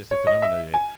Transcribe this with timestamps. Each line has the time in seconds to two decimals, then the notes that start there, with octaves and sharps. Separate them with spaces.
0.11 C#5
0.27 D#5
0.42 E5
0.74 G#5